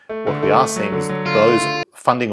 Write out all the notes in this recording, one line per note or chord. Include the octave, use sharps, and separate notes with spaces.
A3
D3
A3
A3
F#3
D3
F#3
D3 F4
A3
D3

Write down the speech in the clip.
What we are seeing is those funding